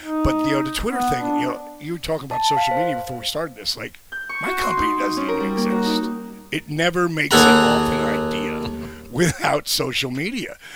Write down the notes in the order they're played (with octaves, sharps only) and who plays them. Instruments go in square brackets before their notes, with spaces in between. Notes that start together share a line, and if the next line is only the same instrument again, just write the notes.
[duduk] D#4
B3
D4
[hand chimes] A5
F5
C5
[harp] G6
C#6
F#4
C6
D#4
D#4
C#4
A#4
G3
A#3
F#4
D#4
[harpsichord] D#2 G#4 A4 F#5 A#5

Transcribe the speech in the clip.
but you know the Twitter thing, you know, you were talking about social media before we started this. Like my company doesn't even exist. It never makes it off an idea without social media.